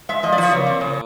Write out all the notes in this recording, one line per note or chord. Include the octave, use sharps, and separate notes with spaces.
G#3 E5
F3 D#5
D5
F3 C#5
C#3
C4
C#3